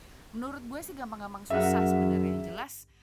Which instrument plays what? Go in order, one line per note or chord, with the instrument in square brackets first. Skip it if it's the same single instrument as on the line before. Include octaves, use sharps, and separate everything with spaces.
[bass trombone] F#2 [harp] G#4 A#4 F#5 [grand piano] E5